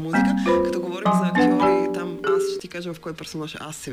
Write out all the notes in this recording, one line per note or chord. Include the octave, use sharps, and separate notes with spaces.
G3 A#3 C4
F4 B4 C5 B5
F3 F#3 G#5 C6
B3 D4 B4 F#5
G4 D5 G#5 B5
G4 G#4